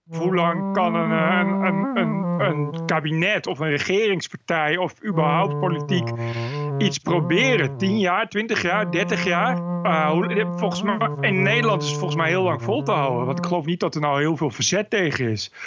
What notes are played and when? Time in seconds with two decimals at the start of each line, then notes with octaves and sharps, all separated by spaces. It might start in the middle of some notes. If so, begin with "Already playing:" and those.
0.09 E3
0.33 F3
0.57 G3
0.81 A3
1.04 A3
1.20 F3
1.28 G3
1.85 C#4
1.94 A#3
2.04 A3
2.13 G3
2.23 F3
2.40 C#3
2.47 D3
2.72 E3
5.09 E3
5.45 D3
5.88 C#3
5.99 A#2
6.17 A#2
6.34 A#2
6.52 D3
6.70 C#3
7.06 D3
7.24 F3
7.42 D3
7.60 C#3
7.77 A#2
8.67 F3
10.81 A3
10.99 D3
11.16 C#3
11.34 C#3
11.52 D3
12.23 C#3
12.42 A#2
12.60 A#2
12.77 C#3
12.95 D3
13.12 E3
13.31 F3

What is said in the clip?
hoe lang kan een, een, een, een, een kabinet of een regeringspartij of überhaupt politiek iets proberen. 10 jaar, 20 jaar, 30 jaar. Uh, volgens mij, in Nederland is het volgens mij heel lang vol te houden. Want ik geloof niet dat er nou heel veel verzet tegen is.